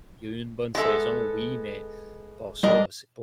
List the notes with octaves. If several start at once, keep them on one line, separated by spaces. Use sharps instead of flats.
G#3 B3 A4 E5
G3 D4 A#4 D#5